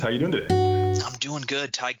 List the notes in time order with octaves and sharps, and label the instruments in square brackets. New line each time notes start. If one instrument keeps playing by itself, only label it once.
[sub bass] G2 [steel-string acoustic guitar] F#4